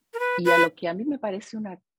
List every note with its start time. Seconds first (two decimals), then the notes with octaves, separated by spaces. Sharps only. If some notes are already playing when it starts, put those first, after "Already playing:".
0.14 A#4
0.19 B4
0.45 B4